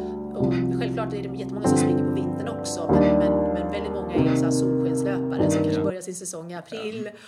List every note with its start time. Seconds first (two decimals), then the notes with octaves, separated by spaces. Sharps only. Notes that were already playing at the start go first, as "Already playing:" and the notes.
Already playing: D2 G3
0.40 C2 C3 F3
1.64 G2 D3 F3 C4
2.89 D#2 D#3 G3 D4
4.14 C3 D#3 A#3
5.39 G2 D#3 A#3